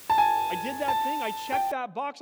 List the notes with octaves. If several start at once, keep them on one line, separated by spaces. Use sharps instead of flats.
A5
G#5
A5
G5